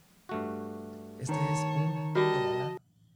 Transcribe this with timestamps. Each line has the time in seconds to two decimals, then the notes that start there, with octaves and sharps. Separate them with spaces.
0.29 G2 A3 F#4
1.29 D#3 C#5 A5
2.15 G3 F#4 G4 A#4 D#5 A5